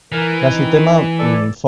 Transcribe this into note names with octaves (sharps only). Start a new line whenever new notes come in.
E3 A#4
D#3 C4
A4 D5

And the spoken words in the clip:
casi tema mm,